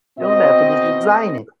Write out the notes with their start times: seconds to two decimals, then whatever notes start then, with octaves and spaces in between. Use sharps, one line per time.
0.18 B2 C4 D#5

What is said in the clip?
Tem os métodos de design.